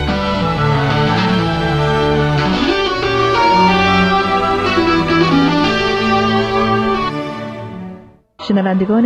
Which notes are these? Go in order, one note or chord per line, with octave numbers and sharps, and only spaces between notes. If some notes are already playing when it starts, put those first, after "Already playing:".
G3
E3
D3
C#3
D3
E3
F#3
F#3
E3
D3
D3
F#3
B3
C#4
G4
F#4
G4
A#4
G4
F#4
E4
E4
E4
F#4
C#4
D4
G4
F#4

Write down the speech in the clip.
شنوندگان